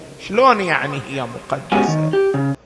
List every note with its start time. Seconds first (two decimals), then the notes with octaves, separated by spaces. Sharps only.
1.72 G#3 B3 C#4 F#4 G4 G#5
1.88 D#3
2.13 G4
2.34 C#3